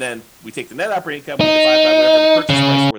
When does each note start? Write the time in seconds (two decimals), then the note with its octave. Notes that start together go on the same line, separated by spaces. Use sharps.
1.41 D#4
2.50 C#3